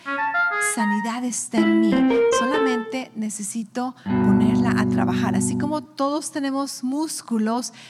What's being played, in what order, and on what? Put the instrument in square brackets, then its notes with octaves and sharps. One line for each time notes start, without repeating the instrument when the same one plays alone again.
[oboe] C#4
A5
F5
G#4
A#5
[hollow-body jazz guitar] E4
C4
A#4
C5
A4
[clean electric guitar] G2 B2